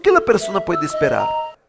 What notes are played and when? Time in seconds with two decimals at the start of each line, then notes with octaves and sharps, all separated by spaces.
0.06 A4
0.40 E5
0.73 E6
0.92 D#5
1.18 A#5